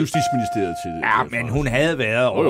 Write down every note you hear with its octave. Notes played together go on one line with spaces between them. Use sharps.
F5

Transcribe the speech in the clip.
Justitsministeriet til... Ja, men hun havde været Jo, jo.